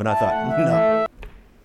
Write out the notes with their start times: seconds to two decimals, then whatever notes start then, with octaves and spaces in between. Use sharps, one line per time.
0.08 E4 A5
0.23 A3
0.29 F#5
0.39 E3
0.49 E5
0.54 E3
0.69 A3 E5